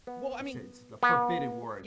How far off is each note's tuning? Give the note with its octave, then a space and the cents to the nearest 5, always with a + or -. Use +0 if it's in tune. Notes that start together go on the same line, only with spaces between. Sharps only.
B3 -10
B3 -40